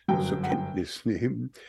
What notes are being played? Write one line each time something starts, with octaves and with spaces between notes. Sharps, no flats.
G1 F#2 F#3 G5
F#5
G5